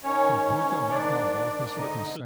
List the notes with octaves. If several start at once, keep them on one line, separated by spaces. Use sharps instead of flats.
D#3 C#4 C#5
G#2
D#3
G#2 D4 D5
D#3
G#2
D3 D#4 D#5